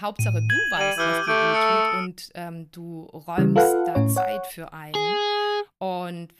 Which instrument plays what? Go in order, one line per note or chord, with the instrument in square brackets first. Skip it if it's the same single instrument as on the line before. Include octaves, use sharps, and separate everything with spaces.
[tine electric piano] A2 [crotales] D#7
[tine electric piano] G#6 [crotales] F#7
[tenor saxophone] G3 [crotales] D#7 F#7
[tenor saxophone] E3 [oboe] G4 [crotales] E6 F6 D#7
[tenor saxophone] A3 [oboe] G4 [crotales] D7
[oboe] A4 [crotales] D#6 C#7
[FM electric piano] C#3 E3 G3
F4 A4 B4 F5 F#5
A2 C#4 C#5
C#5 F#5
[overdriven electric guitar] G#4